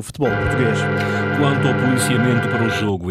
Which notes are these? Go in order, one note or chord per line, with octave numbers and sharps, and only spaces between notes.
G#2 D3 F#3 G4 B4 F5